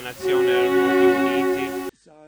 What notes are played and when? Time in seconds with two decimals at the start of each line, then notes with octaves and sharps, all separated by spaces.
0.19 C#4 F#4